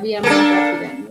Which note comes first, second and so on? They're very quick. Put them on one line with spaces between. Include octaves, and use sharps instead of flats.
A#3 A4 D4